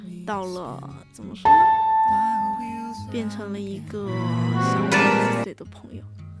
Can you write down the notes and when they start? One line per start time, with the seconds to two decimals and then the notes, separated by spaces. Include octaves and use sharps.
1.45 A5
4.02 A#2 E3 B5
4.55 G3 G#3 C4 F#4
4.91 A#2 A#4 B4 D5 A5